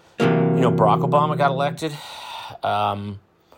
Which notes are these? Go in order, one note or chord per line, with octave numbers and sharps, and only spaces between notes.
C3 E3 F#3 A#3